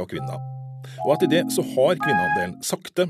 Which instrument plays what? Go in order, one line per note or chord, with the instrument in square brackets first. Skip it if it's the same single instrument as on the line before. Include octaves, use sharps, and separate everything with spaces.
[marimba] C3 G5
E5 F#5 G#5
A3 C4 D#4
[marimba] F5 D#6 [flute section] G#5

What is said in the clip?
var kvinner. Og etter det så har kvinneandelen sakte,